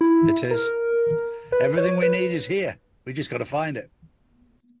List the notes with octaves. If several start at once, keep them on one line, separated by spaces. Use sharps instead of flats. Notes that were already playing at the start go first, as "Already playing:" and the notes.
E4
A#4
B4
C#5
B4